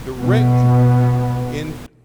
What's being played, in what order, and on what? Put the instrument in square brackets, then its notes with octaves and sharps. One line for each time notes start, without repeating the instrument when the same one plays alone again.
[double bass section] B2 B3